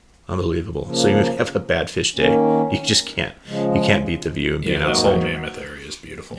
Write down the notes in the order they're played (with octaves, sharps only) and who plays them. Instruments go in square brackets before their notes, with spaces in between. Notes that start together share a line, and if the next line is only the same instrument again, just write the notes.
[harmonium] C#3 F3 A#3
D#3 A#3 C#4
C#3 F3 G#3
G#2 F#3 A#3 D#4 F#4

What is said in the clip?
unbelievable. So even if you have a bad fish day, you just can't you can't beat the view and being yeah, that outside. whole Mammoth area is beautiful.